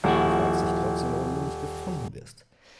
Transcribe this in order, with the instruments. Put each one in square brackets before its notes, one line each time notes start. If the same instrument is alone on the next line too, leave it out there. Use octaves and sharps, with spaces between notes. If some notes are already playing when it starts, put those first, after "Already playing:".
[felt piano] D#1 [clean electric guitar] F3 E4 F#4